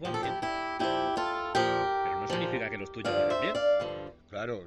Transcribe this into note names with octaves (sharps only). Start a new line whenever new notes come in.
A#2 F3 G4
A4
E4 G4
E4 G4
A#2 F3 E4 G4
F4 A4
A#2 F3 G4 A#4
A#2 F3
G2 D3 F3 D5 F5
C5 E5
D5 F5
G2 D3 F3